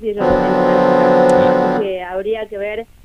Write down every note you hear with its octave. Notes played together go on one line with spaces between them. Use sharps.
D3 F3 F#3 B3 C4